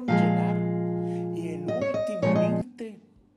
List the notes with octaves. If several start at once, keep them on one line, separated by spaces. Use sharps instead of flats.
A#2 F3 G#3 F5
D#5
C#5
D#5
A#2 F3 G#3 C#5
D#5